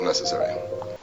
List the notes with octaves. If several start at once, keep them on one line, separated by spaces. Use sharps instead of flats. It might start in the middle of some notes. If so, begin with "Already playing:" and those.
Already playing: A#4
C5
F5
D#5
C5
C5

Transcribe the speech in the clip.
necessary.